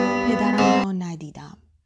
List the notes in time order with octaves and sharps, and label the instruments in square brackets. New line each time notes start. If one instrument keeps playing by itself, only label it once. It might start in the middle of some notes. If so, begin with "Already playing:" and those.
Already playing: [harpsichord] G2 [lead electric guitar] B3
[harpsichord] G#2 [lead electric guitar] C4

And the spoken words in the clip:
پدرم را ندیدم.